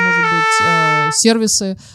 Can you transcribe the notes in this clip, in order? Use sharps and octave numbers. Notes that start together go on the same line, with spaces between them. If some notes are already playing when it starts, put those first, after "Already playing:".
Already playing: A#4
A4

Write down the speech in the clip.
может быть, э, сервисы,